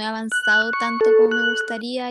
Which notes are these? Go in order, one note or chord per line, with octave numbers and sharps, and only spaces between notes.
F#6
C#6
A4
F#6